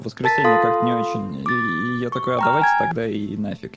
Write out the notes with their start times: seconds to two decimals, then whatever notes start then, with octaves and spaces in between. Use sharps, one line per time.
0.24 A#4 A5 A6 B6
0.44 F4 A4 F5 C6 D#6
1.46 D6 A6
2.12 C#6
2.39 G5 A#5 F6
2.62 G#5 G#6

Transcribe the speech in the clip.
в воскресенье как-то не очень. И, и я такой, а давайте тогда и нафиг.